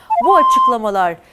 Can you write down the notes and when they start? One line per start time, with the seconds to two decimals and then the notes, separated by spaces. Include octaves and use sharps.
0.10 A5
0.16 F5
0.23 B5
0.29 C6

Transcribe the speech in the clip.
bu açıklamalar